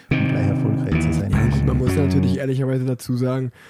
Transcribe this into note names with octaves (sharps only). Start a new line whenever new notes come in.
C3 D#3
D#2 E3
C#2 A2
F#2 F#3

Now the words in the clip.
um gleich erfolgreich zu sein Ja, wie ich. gut, man muss natürlich ehrlicherweise dazu sagen,